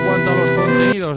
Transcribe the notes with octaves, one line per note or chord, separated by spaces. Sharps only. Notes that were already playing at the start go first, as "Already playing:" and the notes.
Already playing: C3 E3 B3 B4
C3
D5
B3 C5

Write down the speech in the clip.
cuanto a los contenidos